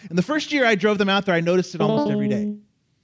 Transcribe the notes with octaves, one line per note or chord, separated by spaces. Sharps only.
G#3
A3
D4
G#3